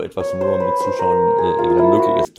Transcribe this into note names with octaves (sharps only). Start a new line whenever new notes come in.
C#5
C5
B4
C5
A#4
G#4
F4
F4
E4
F#4